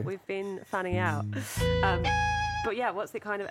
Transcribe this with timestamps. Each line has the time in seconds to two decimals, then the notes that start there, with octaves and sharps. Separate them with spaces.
0.92 G#2
1.57 A1 E2 B4
2.04 G#5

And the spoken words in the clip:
We've been fanning out. Um, but yeah, what's the kind of?